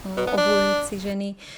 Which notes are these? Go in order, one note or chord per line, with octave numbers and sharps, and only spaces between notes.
B2
B3
D4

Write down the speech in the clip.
ovulující ženy,